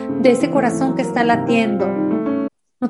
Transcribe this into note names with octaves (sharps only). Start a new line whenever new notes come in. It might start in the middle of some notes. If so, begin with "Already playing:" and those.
Already playing: A3 C4
C#3
C4
E3
A3
E3
F#3
A#3
D#3
C3
C4
F4
G3
D#3
A3
C#4